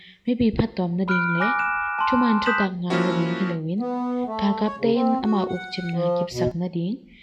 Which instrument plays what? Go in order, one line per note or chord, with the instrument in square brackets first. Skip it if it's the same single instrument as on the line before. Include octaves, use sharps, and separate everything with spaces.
[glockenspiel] B5 F6 F#6 D7
G#5 D6 F#6 A#6 D7
F#6 E7
A5 C6
D#6 F#6 G6 B6 E7 F#7
[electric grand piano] F3 F#3 A#3 C#4 E4 F#4
[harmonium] B3
A3
C#5
C#3
C4
F#4
F#5
F3
B2